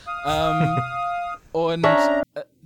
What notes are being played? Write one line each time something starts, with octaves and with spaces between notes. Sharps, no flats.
F5 D#6
C#4 D4 E5 A#5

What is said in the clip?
Ähm, und äh,